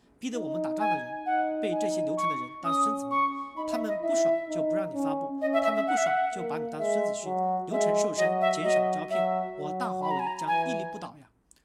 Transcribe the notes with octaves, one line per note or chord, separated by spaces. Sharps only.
D#4
G#5
D#4 F#5
G#5
C#6
C#4 D#6
C#6
D#4 B5
E5
D#5
E4 E5
D#4
C#4
C#4 D#5
E5
E5
E5
F#5
E5
F#5
A#3
G#3 E5
F#3
G#3 E5
F#3 D#5
E5
F#3 D#5
F#3 E5
F#3
B5
A#5
G#5
A#5
E3 G#5